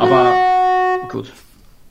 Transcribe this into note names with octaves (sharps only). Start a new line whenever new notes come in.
F#4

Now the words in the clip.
Aber gut.